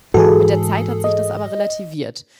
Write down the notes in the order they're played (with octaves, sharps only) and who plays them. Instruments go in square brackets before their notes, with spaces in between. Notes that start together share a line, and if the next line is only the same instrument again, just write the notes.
[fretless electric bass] G#2 E3 [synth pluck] F#4 [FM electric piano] G#4 A4
[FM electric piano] D#5